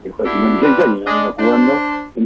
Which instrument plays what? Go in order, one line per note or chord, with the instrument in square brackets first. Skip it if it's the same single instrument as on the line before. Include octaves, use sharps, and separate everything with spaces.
[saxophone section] D4 E4 F#4 G4 A4 D5
F3 G3 D4 F4 B4
G#3 D4 D#5
D4 C5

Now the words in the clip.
que juega 56 años, hay uno jugando, el